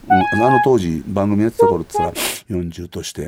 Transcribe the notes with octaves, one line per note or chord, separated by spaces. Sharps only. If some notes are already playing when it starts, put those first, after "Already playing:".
F#5
G#5
A#4
G#4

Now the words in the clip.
うん、あの当時番組やってた頃って言ったら40として。